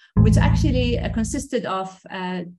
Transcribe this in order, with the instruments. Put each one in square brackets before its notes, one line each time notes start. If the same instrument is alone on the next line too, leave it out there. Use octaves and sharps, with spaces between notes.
[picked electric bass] D#1 A1 G#3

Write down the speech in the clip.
which actually uh, consisted of uh,